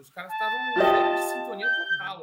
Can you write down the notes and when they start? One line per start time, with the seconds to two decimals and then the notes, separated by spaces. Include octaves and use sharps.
0.29 A5
0.76 F4 G4 D#5
1.62 G6